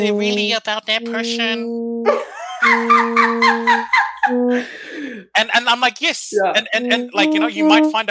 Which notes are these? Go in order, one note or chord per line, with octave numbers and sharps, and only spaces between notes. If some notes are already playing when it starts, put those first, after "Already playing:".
Already playing: G#3
A#3
A#3
B3
B3
D#4
D#4